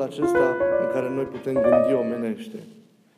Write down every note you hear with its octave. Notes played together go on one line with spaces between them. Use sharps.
F4
B4
C#5
D5
C#5
D5
D#5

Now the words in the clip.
acesta în care noi putem gândi omenește.